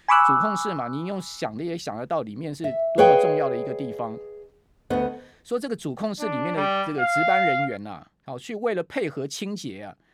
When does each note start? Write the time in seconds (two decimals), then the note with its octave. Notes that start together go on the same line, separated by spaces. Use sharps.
0.08 G#5 B5 C#6 D6 E6 F#6
2.64 E5
2.98 G#4 B4 C#5 D#5 F5 G5
4.90 D2 B3 D#5
6.20 D4
6.56 G3
6.98 F5